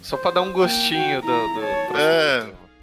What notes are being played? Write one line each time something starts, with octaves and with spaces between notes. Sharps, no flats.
C5
A#3 G5
F#4 G5
E4 A#5
C#5 A5
F#4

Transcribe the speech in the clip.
Só pra dar um gostinho do, do. É.